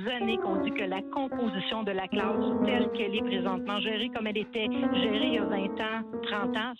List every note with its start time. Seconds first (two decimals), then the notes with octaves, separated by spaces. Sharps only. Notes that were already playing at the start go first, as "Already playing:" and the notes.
0.21 G4
0.30 F#4
0.40 F4
0.49 E4
0.54 D4
0.58 C#4
1.32 C4
2.12 G#3
2.20 A3
2.28 A#3
2.34 B3
2.43 C4
2.52 A#3
2.61 G#3
2.70 A3
2.79 A#3
3.17 B3
4.64 B3
4.74 C#4
4.83 C4
4.92 B3
5.02 C4
5.12 C#4
5.20 D#4
5.30 A#3
5.39 A3
6.13 A#3
6.41 B3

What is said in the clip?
années qu'on dit que la composition de la classe telle qu'elle est présentement, gérée comme elle était gérée il y a 20 ans, 30 ans,